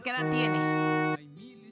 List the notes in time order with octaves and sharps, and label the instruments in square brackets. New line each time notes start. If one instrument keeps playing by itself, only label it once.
[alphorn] D#3 [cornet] F#4